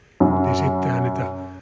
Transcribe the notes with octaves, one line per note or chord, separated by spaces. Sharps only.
F#2